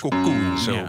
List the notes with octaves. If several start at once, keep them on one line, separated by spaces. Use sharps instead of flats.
F#2